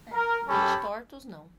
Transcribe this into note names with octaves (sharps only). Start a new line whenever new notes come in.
A#4
C#4 G4 A4 B5